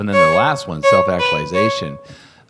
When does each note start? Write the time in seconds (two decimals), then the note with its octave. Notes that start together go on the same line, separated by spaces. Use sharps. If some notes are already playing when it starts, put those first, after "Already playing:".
0.13 C#5
0.83 C#5
1.19 B4
1.54 C#5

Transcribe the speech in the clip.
And then the last one, self-actualization.